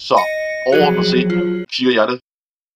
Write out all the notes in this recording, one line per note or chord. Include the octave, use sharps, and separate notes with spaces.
D#5 A#6 C#7
F3 F#3 F#4 G#4 F#7
F4